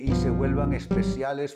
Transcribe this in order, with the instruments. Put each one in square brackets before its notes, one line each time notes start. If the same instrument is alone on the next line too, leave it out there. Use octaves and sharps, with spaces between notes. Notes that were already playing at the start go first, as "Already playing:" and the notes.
[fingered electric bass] B1 G2 B2 F3
G#1 F#3 G3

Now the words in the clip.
y se vuelvan especiales,